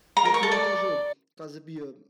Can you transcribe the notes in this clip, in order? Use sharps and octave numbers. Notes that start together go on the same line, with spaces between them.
A#5
A#4
C#6
A4
D5